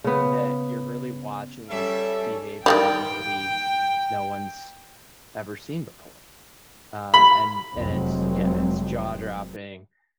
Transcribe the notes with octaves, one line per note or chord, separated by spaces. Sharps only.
C#3 B3
G3 C#4 A4 E5
D#3 E3 G3 G5
B5
F1 F2 C3 F#3 G#3 C4